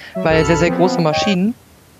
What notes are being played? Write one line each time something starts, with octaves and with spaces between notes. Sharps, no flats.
F#3 E5
B1 F#2 A4 B5 F6 C#7
F3 B3 C4
C#5 D#5 G5